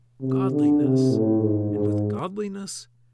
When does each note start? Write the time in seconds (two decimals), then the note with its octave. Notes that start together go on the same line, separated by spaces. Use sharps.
0.21 C3
0.51 D3
0.81 C3
1.11 A2
1.41 G#2
1.71 G#2